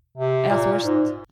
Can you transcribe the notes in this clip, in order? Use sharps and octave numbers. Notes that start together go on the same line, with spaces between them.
C3
A#2
A#2
G#2